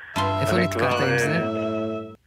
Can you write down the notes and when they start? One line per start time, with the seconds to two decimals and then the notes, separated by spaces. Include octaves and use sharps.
0.16 G2 F4 E5 C6
0.91 A#3 F#6
1.25 A2 E5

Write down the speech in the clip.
איפה נתקעת כבר, עם זה?